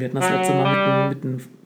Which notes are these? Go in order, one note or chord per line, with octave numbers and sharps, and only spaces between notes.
F#3
G3